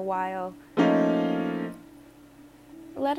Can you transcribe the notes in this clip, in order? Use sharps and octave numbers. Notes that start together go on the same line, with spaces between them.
F3 A3 A#3 C#4 D#4 F5